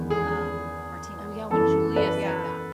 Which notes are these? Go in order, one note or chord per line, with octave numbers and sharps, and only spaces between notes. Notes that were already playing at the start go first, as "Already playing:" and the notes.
Already playing: E2 D#3 G#3 B3
G#4
F#2 E3 B3 A4
B4